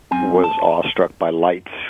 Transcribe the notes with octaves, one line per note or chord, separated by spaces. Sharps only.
F#2 C4 G#5
A5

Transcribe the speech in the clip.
was awestruck by lights.